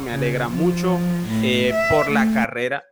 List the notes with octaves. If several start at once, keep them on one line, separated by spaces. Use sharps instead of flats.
C#3
F3
A2
E5
A3